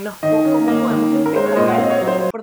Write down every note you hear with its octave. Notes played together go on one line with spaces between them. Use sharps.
D#3 D#5
C#4
A#3
D#3
C#4
A#4
G#3 C5
C#5
A#2 D#5
F#5
F5
C4 D#5
C#5
F#3
C5